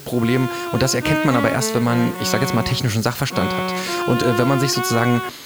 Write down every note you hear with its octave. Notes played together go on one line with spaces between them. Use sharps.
F4
D#4
C#4
A3
F3
F#3
F#3
F4
F#4